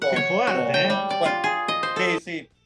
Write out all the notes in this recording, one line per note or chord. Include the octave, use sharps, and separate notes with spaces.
F#5
C#5
F#4
G5
G3
D5
F4
G#4
D#5
C5
A4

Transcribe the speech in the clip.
Con, Qué fuerte, con- Bueno, sí, sí,